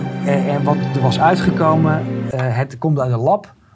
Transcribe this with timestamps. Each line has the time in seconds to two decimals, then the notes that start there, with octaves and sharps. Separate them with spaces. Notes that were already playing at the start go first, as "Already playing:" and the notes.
Already playing: C3 D#3 F#3 G5
0.19 G5
0.58 A5
1.37 A#2 G3 C4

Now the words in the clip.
en, want er was uitgekomen, het komt uit de lab.